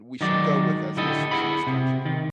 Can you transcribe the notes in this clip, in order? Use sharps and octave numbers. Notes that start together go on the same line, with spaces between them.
D#3 F#3 G#3 D#4 D5
D3 E4 G4 A4 D#5
E4 G#4 F#5 B5
C3
D#3